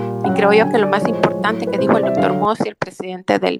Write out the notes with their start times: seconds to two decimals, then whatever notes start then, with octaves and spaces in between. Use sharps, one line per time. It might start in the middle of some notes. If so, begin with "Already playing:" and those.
Already playing: A#2 G3
0.24 C#3 F#3 F#5
0.35 G5
0.43 G#5
0.62 D3 G3 G#5
0.82 D5
1.01 A2 F3 G#3 C#5
1.11 C5
1.21 C#5
1.39 A2 F#3
1.67 B4
1.78 C3 E3 G3 C5
1.91 D5
2.03 E5
2.17 D3 F#3 F5